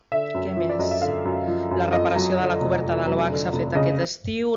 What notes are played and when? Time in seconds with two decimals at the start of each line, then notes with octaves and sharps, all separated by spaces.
0.12 D3 E5
0.35 F#2
0.57 F3
0.69 D5
0.79 F#2 D#5
0.91 E5
1.02 D3 F5
1.25 F#2
1.48 F3
1.71 F#2
1.93 F2 D#5
2.16 F#3
2.38 D3
2.61 F1
2.84 F2
3.07 F#3
3.30 D3
3.53 F1
3.75 C#3 D#5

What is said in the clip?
què més? La reparació de la coberta de l'OAC s'ha fet aquest estiu,